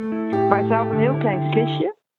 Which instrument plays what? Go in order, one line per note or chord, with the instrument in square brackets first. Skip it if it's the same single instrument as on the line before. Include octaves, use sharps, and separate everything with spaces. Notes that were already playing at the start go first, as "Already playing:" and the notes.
Already playing: [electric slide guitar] A3 [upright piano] A4
[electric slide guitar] E4
[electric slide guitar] A2 [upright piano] G4
[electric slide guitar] A2
A3
D3
E4
D3
E4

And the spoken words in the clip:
Maar zij had een heel klein slisje.